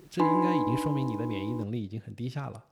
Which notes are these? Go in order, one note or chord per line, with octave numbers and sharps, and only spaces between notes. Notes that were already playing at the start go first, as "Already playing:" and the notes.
D4 D#4 B4 G#5 B5 C6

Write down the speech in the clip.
这应该已经说明你的免疫能力已经很低下了。